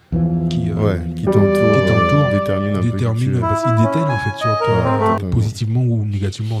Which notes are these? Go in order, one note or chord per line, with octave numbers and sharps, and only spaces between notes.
E2 E3 F3
G3 D5
E4
E4
C#4
G#5
D#5
A#4
C4
A3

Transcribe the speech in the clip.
qui, euh, Ouais, qui t'entoure, euh, détermine un peu déterminent, es. parce qu'ils déteignent en fait sur toi, Ouais, euh, positivement ou négativement.